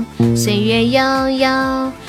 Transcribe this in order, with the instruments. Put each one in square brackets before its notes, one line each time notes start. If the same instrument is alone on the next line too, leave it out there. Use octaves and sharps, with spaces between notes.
[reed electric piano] A#2